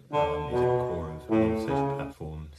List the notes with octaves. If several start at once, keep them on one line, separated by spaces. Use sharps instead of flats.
D3
B2
A2
C#3